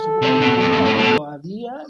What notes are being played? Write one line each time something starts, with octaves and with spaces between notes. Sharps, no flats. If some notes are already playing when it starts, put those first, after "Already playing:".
Already playing: A4
C3
B2
F2
G2
A2
B2 A4